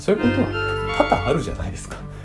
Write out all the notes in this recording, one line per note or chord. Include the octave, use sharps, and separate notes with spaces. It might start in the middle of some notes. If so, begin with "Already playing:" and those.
D#4 F4 C5
A4 F6
F5 C#6